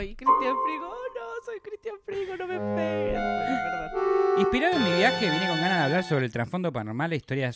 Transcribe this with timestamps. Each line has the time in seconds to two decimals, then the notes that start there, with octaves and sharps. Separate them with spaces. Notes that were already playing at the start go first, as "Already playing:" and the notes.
0.26 G4 A4 C5 A#5 C6 C#6
2.50 G#2 G#3
3.14 F5 F#5
3.94 F#4 G4 A4
4.72 F3 G#4 F#5 A5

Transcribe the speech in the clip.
Y Cristian Frigo, oh no, soy Cristian Frigo, no me peguen. Bueno, perdón. inspirado en mi viaje, vine con ganas de hablar sobre el trasfondo paranormal e historias